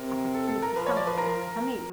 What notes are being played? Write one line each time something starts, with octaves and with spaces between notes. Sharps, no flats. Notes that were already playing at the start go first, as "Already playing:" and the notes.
Already playing: C3 A#4
A4
A4
A#4
F3 B4
C#5
D5
B4
A#4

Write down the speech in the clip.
att ha tid tillsammans med min familj